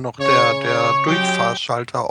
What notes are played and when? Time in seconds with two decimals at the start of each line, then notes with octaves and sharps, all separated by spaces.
0.19 C#3 C#5
0.64 C#5
1.07 F#3 G#3 G4 G5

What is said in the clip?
noch der, der Durchfahrschalter